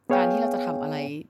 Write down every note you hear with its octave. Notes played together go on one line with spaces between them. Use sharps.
B3 G#4 C#5 F5 G5 G#5